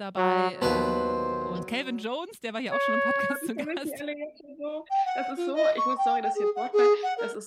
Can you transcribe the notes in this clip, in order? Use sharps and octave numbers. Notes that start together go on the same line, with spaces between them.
F#3
D#2 F#3 B3 D4 B4 C5 A5
C#5
G5
F#5
F4
D#5
C#6
G5
G5
G#4
F#5
G#4
F#5
A#4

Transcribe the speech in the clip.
dabei ähm, und Calvin Jones, der war ja auch schon im Podcast zu Gast. Das ist so, ich muss, sorry, dass ich jetzt Wort fall, das ist